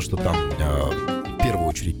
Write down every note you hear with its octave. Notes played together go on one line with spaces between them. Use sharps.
F#3
G#4
C3
G4
C4
G4
F4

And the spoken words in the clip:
что там э, в первую очередь